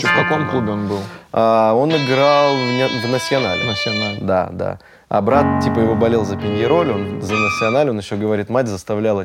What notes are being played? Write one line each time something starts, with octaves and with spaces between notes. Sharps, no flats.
F3 F4 D5
E4
D5
F#1 G#3
G#4
D6 D#6